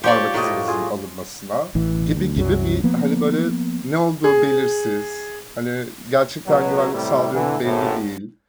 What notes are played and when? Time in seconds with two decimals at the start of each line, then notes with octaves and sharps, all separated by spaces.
0.04 F3 G4 C#5 D5
0.34 A2 A#3 F#4 D#5
0.67 F4 G#4 G#5
1.75 A1 E3
2.16 D2
2.36 C2 F#2 F#3
2.83 F3 A#3 B3
4.24 G#4
6.47 C#2 B2 F#3
6.92 A2 C3 G3 E4
7.34 D3 E3
7.64 G#1 A2